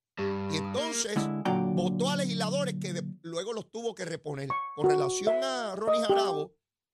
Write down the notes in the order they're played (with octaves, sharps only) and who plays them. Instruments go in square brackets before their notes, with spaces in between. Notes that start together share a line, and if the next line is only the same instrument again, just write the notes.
[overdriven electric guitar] G2 [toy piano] G4
[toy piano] D#6
[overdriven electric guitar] A#3
[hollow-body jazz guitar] D3 G#3 E4
A#2 D3 F#3 D5 G5 A#5
[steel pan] C#6
F#4
E5
D#5
G4